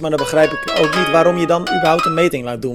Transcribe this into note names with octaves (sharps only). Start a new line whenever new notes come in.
B4
C#5
E5
D#5
C#5
C#4 E4 G#4 D#5
F#5
D#6
D#6
E6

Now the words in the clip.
Maar dan begrijp ik ook niet waarom je dan überhaupt een meting laat doen.